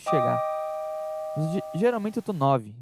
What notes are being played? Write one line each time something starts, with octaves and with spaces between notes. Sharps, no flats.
D#5 G5 D6 D#6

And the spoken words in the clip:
chegar. Mas geralmente eu tô 9